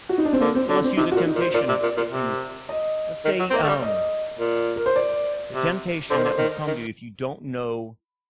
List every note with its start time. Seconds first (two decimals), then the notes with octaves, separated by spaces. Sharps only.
0.09 F#4
0.18 D#4
0.25 D4
0.33 C4
0.40 D3 A#3
0.55 C4
0.69 D3 D4
0.84 C4
0.97 C3 D#4
1.12 F#4
1.16 A#2
1.26 D#4
1.35 A#2
1.41 C5
1.54 A#2 D5
1.69 C3
1.83 A#2
1.97 A#2
2.12 C3
2.69 D#5
3.25 D#3
3.40 F#3
3.50 C4
3.53 A#3
3.63 A3
3.68 G3
3.82 D#5
4.39 A#2
4.76 A#4
4.86 C5
4.96 D5
5.53 C3
6.10 D3 C5
6.17 D#3
6.25 D3
6.38 D#3
6.67 D#3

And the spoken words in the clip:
So let's use a temptation. If you, let's say, um, the temptation that will come to you if you don't know